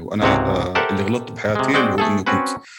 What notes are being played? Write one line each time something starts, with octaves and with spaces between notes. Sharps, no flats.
C#2 G#2 C3 C4 F#4 C#5
G4 A4 A#4 C5 E5 F#5
C3 G#3
G#3 C4 F#4 D5 G5
A3 G#4 A4
C4 C#4 F#4 B4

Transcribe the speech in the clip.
وأنا آه، اللي غلطت بحياتي اللي هو إنه كنت